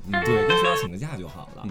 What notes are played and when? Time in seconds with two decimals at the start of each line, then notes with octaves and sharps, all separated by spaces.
0.14 F4
0.22 F#4 A4
0.50 C5
0.65 C#5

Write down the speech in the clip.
嗯，对，跟学校请个假就好了。